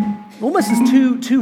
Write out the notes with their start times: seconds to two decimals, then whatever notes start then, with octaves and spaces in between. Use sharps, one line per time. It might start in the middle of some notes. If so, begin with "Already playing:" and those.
Already playing: G#3
0.60 G#3
0.70 A#3
0.81 C4